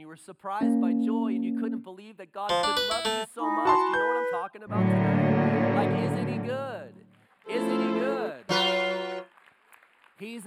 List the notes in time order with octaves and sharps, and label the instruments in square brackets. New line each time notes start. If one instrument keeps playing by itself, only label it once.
[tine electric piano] A#3 C#4
[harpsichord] F3
D4
B4
E4
A3
[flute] D#4 [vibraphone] E4 G#5 B5
[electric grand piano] F#4 A5 C6
[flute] B4 [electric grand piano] G6
[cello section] A2 D3 F#3 A#3
[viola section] F3 A3 C#4 E4 A4 C5
[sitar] F#3 F4 B4